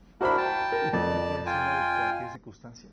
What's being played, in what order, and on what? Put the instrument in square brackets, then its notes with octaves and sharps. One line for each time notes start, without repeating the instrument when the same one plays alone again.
[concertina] D4 E4 A#4 [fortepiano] F#4 C5 B5
[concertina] G5 A5
[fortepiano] A#4
[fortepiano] F2 [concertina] D5 A5
[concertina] F4 G5 G#5